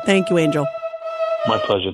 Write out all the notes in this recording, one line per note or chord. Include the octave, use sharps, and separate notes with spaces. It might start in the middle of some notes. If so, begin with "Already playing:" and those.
Already playing: E5
E5
D#5